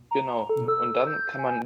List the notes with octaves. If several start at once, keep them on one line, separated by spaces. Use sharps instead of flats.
A#5
A4
E6
G6
G#5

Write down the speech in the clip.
Genau. Ja. Und dann kann man